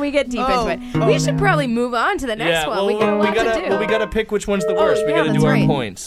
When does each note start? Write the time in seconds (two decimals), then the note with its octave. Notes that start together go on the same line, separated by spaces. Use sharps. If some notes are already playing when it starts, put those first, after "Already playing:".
0.25 B3
0.95 D#3 C4
3.01 G#3
3.23 G4
3.38 F#4
3.71 D#4
3.89 C5
4.58 A4 D#5
5.22 D3 G#3 C4 D#4